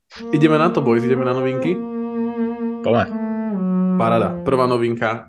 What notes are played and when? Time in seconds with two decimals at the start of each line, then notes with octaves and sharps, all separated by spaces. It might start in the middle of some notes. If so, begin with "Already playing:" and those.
0.20 A#3
0.68 A#3
1.16 C4
1.64 A#3
3.09 A3
3.56 F#3
4.04 F3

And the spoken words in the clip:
ideme na to, boys, ideme na novinky. Poďme. Parada. Prvá novinka.